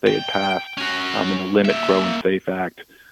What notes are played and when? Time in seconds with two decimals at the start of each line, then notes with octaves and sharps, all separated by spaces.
0.07 G5
0.78 C#4 F#4
1.65 A#3 E5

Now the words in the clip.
they had passed um, in the Limit, Grow, and Safe Act.